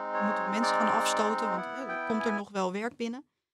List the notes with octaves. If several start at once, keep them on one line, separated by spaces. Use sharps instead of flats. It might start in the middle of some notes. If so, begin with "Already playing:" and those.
Already playing: G#3 C4 D#4
C#5
D5
B3 E4 F#5
G5
G#5